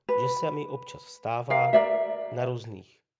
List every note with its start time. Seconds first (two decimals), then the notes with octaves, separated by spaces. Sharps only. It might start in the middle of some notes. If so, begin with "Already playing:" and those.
0.09 B4
1.50 A#4 F5
1.73 A#4 D5 E5